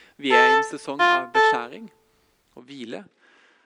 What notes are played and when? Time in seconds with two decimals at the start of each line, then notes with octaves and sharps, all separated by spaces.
0.32 A4
1.00 F4
1.35 A4